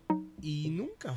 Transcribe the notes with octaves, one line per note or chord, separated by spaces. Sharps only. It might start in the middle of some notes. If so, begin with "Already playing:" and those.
F#3 D#4
C2
C3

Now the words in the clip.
y nunca